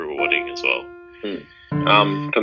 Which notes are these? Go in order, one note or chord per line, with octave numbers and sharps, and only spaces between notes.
F4
D3